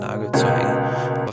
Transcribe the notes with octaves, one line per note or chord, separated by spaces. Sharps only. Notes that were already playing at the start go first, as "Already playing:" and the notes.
Already playing: B2 G#3
C#2 B2 A#3